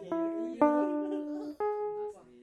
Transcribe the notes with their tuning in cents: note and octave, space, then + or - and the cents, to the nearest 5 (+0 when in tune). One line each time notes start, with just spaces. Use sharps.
E4 +10
D4 +20
G#4 +15